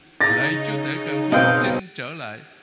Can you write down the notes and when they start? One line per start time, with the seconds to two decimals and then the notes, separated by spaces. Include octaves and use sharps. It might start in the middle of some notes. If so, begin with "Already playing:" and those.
0.21 C#3 D#4 A6 A#6
1.32 B2 C4 D#5 F5 G5